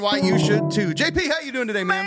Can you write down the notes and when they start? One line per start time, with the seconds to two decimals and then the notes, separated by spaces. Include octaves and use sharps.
0.12 C#4
0.22 F#3
0.33 D#3
0.43 D3
0.53 E4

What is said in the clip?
why you should too. JP, how you doing today, man?